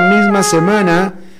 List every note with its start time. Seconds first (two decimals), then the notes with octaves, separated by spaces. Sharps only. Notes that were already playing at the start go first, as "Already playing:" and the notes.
Already playing: F5
0.30 G#4